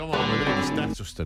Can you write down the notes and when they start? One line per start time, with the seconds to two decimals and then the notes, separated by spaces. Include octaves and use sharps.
0.13 D3 G3 B4
0.47 F#3 C4 G#4 B5
0.71 A2 D#3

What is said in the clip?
omanud erilist tähtsust,